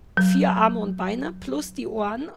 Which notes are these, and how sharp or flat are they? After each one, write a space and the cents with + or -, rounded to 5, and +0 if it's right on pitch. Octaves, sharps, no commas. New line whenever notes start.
F#3 +0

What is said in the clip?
vier Arme und Beine plus die Ohren.